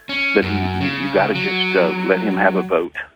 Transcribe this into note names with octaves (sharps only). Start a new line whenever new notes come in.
C#4
F#2
C#3
F#3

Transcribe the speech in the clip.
but he you, you got to just uh, let him have a vote.